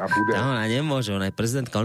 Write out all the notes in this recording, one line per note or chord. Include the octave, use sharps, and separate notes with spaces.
B5 G6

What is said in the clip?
no, a bude... No, ona nemôže, ona je prezidentka,